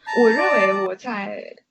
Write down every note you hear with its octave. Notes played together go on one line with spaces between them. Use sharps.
A5 A#5
D5